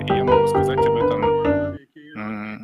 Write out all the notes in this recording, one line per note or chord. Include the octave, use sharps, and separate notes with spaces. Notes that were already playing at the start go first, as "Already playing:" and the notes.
Already playing: G1
G3 G4
B4
A#4
G1 G4
A#4
D3 B4
A#4
F#2 D4